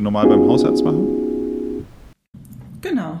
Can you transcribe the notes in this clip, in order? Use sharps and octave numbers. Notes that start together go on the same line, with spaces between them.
B3 C#4 D#4 F4 F#4 G#4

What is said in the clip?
normal beim Hausarzt machen? Genau,